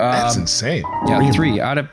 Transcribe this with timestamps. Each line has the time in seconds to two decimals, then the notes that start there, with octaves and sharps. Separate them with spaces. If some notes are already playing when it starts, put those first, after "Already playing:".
Already playing: B2 D4
0.84 B5
0.93 A#5
1.02 F2 D3 G#3 G#5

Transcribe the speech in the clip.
Um, That's insane. Yeah, Three three, out of.